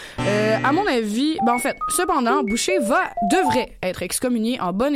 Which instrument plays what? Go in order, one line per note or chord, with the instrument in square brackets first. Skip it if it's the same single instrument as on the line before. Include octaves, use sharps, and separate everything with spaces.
[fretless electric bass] B2 [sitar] D3 C4 D4
[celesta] G5
C#7
D#6
B5
G4
C#7
D5
B6
F5
F#5
A5